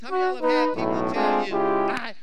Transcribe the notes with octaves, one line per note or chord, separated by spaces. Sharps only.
F#4
D#4 B4
B1 A2
G#3 A3 C4 D4 F4 G#4
C#3 G#3 E4 F4 G4